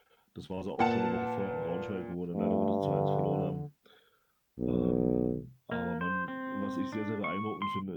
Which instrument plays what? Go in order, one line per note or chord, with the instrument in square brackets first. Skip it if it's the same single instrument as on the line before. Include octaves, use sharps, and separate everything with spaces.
[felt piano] A#2 C#7 [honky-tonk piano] A#3 F#5 A5 [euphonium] B4
[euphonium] G2 [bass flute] A3
[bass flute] D3
[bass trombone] B1
[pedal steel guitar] A#3
C5
C4
D4
C#6
C6